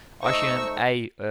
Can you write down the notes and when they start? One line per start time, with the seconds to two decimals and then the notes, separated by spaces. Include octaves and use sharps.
0.23 A3 D#4 C5 D#5 C#6 E6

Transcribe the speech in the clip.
Als je een ei